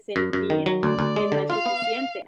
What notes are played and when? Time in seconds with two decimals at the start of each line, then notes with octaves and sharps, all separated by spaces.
0.16 F#2
0.33 F#2
0.50 D#3
0.66 F#3
0.83 D2 D5
0.99 D2
1.16 G#3
1.32 D3
1.49 F4 F5
1.66 B3